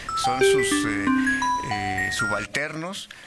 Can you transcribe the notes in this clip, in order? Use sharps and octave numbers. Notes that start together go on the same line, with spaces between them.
E6
G5
G4
B6
D4
C4
G#6
B5
F#5
A#6
F6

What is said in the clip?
son sus subalternos